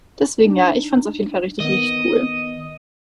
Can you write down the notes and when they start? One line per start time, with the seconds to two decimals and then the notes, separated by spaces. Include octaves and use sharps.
0.46 D4 D#4
1.60 D#3 B3 D#5